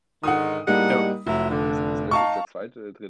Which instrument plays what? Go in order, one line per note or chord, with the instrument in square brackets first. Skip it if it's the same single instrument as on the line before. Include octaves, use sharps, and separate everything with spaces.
[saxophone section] G#2 D3 D#3 [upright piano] F#5 D#6
[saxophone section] A2 G#3 F#5 [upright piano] G3 A#3 D#4
[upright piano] F1 [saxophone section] F#3 E4
[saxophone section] D3
[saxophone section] D#4 [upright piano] F5 A5 C#6